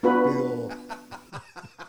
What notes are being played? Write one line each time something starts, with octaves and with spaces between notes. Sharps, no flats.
B3 D4 F4 F#4 B4 B5